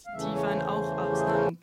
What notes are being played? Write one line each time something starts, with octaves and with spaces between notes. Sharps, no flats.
F5
E2 C#3 E3 A3 C#4 E5
C#5
C5
G4
G#4
A4
A#4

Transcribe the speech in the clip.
die waren auch Ausnahmen,